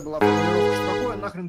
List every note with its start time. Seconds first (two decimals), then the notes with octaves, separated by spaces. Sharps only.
0.21 G#2 G#4 B4